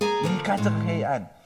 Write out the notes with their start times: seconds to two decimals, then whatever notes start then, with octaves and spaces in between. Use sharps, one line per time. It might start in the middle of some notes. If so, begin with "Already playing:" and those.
0.01 G#4 D5 G#5 A#5
0.23 D3 F3 A#3
0.57 A2 G#3